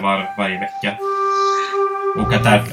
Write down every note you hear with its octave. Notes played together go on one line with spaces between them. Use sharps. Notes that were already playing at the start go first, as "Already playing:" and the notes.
G5
G4
F2 A#2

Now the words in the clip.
var, varje vecka. Och att därför,